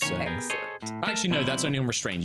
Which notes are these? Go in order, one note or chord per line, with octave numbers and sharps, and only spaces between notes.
A#2 D#3 C#4 C#5
B3 G4 G#4 A#4
G#4 A4 C5 C#5 D#5
A2
A3 A#4 A5
B2 F3 G3 C4 E4